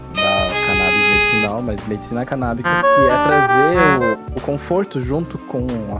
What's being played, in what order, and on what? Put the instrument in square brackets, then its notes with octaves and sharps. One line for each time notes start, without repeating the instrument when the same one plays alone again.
[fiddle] D#5
G#4
[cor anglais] F3
C#5
D4
G4
G4
F#3
C5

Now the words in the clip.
da cannabis medicinal, mas medicina canábica, que é trazer o, o conforto junto com a